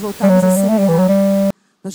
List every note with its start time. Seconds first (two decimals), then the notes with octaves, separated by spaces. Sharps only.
0.23 G3
0.29 F#3
0.42 F#3
0.56 G3
0.69 A3
0.79 G3
0.88 E3
0.98 F#3
1.08 G3